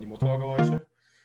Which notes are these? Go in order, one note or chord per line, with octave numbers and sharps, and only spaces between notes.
C3
D#3 A#3 F4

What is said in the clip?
die Motorgeräusche.